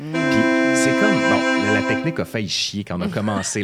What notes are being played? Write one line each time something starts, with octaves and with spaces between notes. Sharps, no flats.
C4 E4